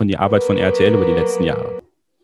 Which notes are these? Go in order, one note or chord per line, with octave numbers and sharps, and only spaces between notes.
F#3 A#3 B3